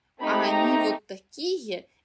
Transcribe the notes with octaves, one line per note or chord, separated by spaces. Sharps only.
A3 C4 D#4 G4 B5
A#5